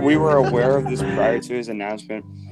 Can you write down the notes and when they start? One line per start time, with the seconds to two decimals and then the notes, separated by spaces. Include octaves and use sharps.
0.12 D2 D3 G3
0.99 C#2 C#3 G3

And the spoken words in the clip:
We were aware of this prior to his announcement